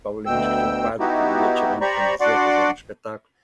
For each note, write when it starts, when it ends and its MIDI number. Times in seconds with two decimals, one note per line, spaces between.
0.26 0.89 38
0.26 0.89 47
0.26 0.89 79
0.26 0.89 88
0.99 1.78 59
0.99 1.78 63
0.99 1.78 64
0.99 1.78 66
0.99 1.78 67
1.81 2.15 67
1.81 2.15 72
1.81 2.15 74
1.81 2.15 82
1.81 2.15 83
1.81 2.15 85
2.20 2.71 62
2.20 2.71 66
2.20 2.71 74
2.20 2.71 78
2.20 2.71 84
2.20 2.71 86